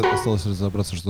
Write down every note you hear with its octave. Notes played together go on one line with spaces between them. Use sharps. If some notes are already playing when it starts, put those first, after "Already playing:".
F#4 F#5 A#5 B5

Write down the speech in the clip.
ребята- Осталось разобраться, что